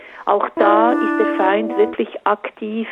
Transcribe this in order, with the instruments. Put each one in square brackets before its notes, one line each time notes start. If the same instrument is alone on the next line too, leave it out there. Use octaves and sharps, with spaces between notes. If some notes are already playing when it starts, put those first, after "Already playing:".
[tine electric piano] E4 D5 [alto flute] F4
[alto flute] D4
B3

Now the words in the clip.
auch da ist der Feind wirklich aktiv.